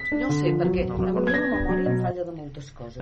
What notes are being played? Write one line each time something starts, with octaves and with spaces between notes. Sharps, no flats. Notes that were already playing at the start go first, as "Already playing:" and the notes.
Already playing: B6
D4
D3
F3
F#3
F#3
F#3
B3
G#6
B3 A#6
D4
F#3
B2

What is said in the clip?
No ho sé, perquè No a mi la memòria em falla de moltes coses.